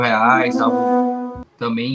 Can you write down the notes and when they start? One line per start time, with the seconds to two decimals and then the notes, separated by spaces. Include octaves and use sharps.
0.23 A#3
0.33 E4
0.43 B3
0.54 C4
0.64 B3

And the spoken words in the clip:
reais, algo também